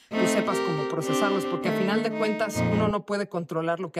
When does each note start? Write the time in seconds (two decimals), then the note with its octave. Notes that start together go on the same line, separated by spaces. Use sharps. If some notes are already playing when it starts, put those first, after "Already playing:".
0.12 A3 C4 D#4
0.49 C4 G4 A#4
1.02 C4 D4 G4
1.62 D#3 A3
2.12 D#4
2.53 F2 A#2 D#4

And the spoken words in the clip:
tú sepas cómo procesarlos, porque a final de cuentas uno no puede controlar lo que